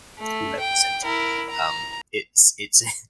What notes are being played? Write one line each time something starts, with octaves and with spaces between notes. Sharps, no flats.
A3
G5
E4 A#4
A#5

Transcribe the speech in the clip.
Hmm. representing. Um, it's it's